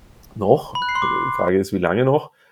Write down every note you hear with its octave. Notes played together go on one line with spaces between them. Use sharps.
B5
F#6
C7
C6
D6